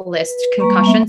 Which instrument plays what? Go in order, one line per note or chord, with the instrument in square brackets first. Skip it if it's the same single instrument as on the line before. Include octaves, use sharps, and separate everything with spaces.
[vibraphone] B4
G3 G#3 A#3 A#5 C#6
A#3 B3 E5